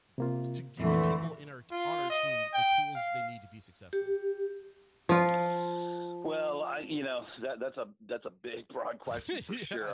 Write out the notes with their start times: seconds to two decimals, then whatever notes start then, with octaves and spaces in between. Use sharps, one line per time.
0.18 C3 A#3 F4
0.79 F2 A#2 D3 E3 A3
1.70 F4
2.10 D#5
2.53 G5
2.95 F5
3.93 G4
5.09 F3 F4